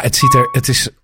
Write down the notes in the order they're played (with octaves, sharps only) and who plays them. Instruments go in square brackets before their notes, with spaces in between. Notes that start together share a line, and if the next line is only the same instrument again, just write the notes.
[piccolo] C#6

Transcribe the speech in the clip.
het ziet er, het is,